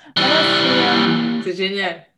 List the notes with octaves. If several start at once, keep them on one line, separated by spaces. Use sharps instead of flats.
E3 G3